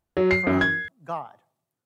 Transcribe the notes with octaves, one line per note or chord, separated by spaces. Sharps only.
F#3
C7
F#2
G#6